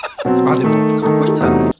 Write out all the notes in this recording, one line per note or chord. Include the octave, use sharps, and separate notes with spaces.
B2 F#3 C4
D#3 A3 D#4 A4
D#3 A3 D#4 A4
E2 C3 F#3 A3 D#4